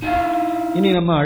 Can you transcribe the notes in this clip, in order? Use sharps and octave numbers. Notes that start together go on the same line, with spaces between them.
D#4 E4 E5 F5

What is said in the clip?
இனி நம்ம